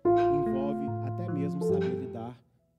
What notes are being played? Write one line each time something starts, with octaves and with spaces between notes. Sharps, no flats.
A1 F4
A3
A2
F3
A4
G2 G4